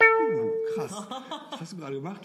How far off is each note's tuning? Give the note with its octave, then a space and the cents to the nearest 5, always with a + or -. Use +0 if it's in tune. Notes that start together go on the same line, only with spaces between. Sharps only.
A4 +30